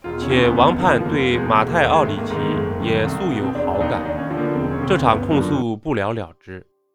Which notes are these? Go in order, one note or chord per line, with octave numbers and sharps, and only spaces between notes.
E1 F4
C#4
D2 C#3 F3 C4
B3
F1
D#2 C#3 F3
F1 A#3
E2 B2 G#3
E1 A3
A#3
D#2 D#3 A3
G#3
G#1 A3
A#3
G#2 D#3 B3
A#3
G#3
F#1 A3
F#2 D#3
C2 A3
B2 B3
C4
E1 D4
D4
D#2 D#3 D#4
D#2 D4
C#4
D3 F3
A#3
B3
E1 C4
C#4
D2 C#3 C4
G1 B3
F#2 D3 F3 A#3